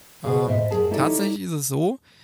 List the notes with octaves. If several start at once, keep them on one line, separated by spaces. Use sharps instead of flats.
C#3 G#4 B4 C5
F2 A2 C5 D#5 E5
F#2 G#4 A5
D#4 E4 G4 A4 C#5 D5